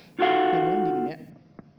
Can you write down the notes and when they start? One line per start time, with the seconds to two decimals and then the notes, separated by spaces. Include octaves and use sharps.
0.19 D#4 F4 F#4 A4 F5 F#5